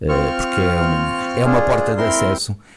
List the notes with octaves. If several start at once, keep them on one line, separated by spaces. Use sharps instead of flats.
C4 F4 C#6 F6
D4 F4 G#4
C4 E4 A#4 C6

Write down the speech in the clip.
porque é, um, é uma porta de acesso